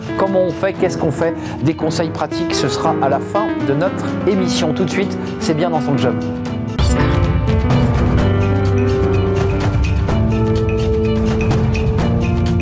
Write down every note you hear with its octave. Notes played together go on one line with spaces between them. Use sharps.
E4
E2 C#3 E3
E4
D#4
G#2 E3
E4
G4
G#4
G#2 D#3 F#3
E4
D#4
D4
C#4
G#2 F3 C4
C4
C#4
C4
C4
B3
F#2 D#3 F#3
A3
B3
B3
G#2 E3 B3
B3
F2 D3 F3 C4
A3
B3
A#3
G#2 F3 B3
C#4
C4
B3
C4
F#2 D#3 F#3
D4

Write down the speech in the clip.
comment on fait? Qu'est-ce qu'on fait? Des conseils pratiques, ce sera à la fin de notre émission. Tout de suite, c'est bien dans son job.